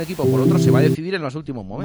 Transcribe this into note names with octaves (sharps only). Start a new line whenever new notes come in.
C3
E3
C3